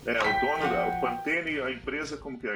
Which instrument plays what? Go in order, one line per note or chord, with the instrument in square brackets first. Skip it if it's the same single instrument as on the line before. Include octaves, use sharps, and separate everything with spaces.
[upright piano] G5 B6
[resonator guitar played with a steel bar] F3 F#4 F#5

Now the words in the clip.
É, o dono da o Pantene, a empresa como que é?